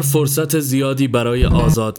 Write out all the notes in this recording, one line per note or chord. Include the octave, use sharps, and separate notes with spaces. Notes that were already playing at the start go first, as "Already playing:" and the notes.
Already playing: C#3
D#3
E3
D#3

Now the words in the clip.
فرصت زیادی برای آزاد